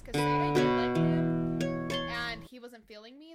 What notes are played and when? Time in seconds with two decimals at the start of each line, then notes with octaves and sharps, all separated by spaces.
0.14 D3 B4
0.55 B2 B4 C#5
0.95 E3
1.61 C#5
1.90 C#5 A5 C6